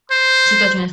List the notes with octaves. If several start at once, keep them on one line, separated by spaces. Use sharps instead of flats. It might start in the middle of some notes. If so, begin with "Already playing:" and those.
C5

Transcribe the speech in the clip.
situaciones